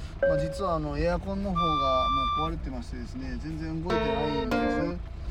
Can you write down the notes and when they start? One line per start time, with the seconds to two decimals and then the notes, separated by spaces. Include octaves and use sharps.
0.23 C#5
1.55 D6
3.90 A3 A#4 A#5
4.51 A#3 D4 C5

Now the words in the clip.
まあ、実はあのエアコンの方がもう壊れてましてですね全然動いてないんです。